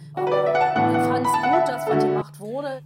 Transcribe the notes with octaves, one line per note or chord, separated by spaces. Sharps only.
F#4
B4
D5
E5
F#5
A5
A2 E3 B3 F#5
F#5
B5
A5
F#5
E5
A4
D3 A3 F#4